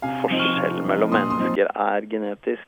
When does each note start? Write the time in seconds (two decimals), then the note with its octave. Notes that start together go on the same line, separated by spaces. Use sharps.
0.02 C3 F5 G#5
0.30 F3 C4 D#4
0.39 C#6 F6
0.57 C3
0.85 F3 C4 D#4
1.11 A#2 C6 D#6
1.30 C6 D#6
1.39 F3 C4 D#4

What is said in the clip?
forskjellen mellom mennesker er genetisk.